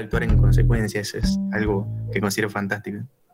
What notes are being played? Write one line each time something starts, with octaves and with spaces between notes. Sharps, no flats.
E3
E1
F4
G3
A1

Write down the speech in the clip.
actuar en consecuencia. Eso es algo que considero fantástico.